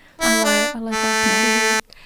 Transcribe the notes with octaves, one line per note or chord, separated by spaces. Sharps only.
E4
D4
A3